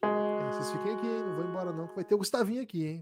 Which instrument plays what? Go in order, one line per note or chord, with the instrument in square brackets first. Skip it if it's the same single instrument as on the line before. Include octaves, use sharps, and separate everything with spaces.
[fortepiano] G#3 [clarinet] F#4